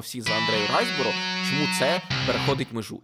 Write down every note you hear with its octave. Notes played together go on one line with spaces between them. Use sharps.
E3 B4
F#3
C2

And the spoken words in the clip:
всі за Андрею Райсборо, чому це переходить межу?